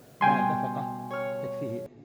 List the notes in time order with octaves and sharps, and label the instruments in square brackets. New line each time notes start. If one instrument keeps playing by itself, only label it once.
[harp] B2 G3 [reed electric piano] G5 G#5 C6
[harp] C#5 F6